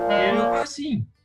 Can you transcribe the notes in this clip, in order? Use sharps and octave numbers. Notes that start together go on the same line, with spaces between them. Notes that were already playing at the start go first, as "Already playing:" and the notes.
Already playing: A#2 F3
G#3
A#3